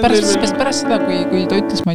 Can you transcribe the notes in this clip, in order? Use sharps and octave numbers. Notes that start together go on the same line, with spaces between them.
A2 E4
A3 D4
C#4
E3 D4
A2 D4
A2
A3 C#4
E3 D4
A2
A2
A3
E3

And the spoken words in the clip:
pärast, pärast, pärast seda, kui, kui ta ütles, ma